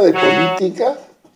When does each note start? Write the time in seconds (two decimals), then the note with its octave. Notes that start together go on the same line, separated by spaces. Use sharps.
0.14 F#3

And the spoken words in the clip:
de política